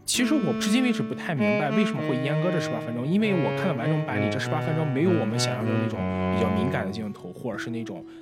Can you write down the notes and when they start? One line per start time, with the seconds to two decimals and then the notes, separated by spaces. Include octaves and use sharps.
0.17 A3
1.39 G#3
1.69 A3
1.99 D#3
3.21 C#3
3.82 D#3
4.12 G#2
4.43 B2
5.04 A2
5.34 B2
5.64 A2
5.95 F#2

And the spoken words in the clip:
其实我至今为止不太明白为什么会阉割这十八分钟，因为我看的完整版里这十八分钟没有我们想象中那种比较敏感的镜头，或者是那种